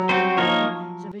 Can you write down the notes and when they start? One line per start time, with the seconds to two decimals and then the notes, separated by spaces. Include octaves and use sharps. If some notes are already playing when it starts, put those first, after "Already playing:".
Already playing: F#3
0.09 C4 F#4 C5
0.37 F3 A#3 D#4 A#4 C#5